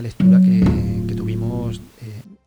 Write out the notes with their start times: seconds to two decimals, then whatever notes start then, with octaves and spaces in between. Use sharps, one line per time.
0.20 F#3
0.62 D1 F4